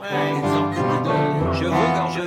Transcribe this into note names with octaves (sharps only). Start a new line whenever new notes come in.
D3 G3 B3 D4
G2 E3 G3 D4 F4
B2 G3 C4 F4
D3 F3 A3 D4
F2 C3 E3
E3 B3 F4